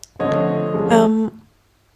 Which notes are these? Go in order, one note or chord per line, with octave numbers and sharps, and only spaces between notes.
D3 F3 A3 C4 C#5 D#5
F3 G#3 C#4